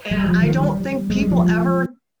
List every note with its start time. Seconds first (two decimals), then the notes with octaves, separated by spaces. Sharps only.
0.11 G3
0.27 F3
0.41 D#3
0.56 G3
1.10 G#3
1.21 G3
1.31 F3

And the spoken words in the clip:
And I don't think people ever